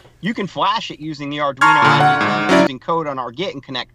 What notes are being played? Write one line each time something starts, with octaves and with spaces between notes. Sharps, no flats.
A5 A#5 C6 C#6 F6 G#6
A#2 D3
F#5
G#2
F#3 C#4 E4 D5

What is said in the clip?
you can flash it using the Arduino IDE using code on our Git and connect